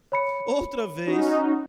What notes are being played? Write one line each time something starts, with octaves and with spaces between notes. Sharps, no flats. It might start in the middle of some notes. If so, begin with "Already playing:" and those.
C#5 B5 C#7
C#4 D#4 F#4